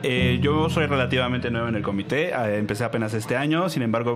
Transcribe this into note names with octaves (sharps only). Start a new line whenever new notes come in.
F2 C3 F#3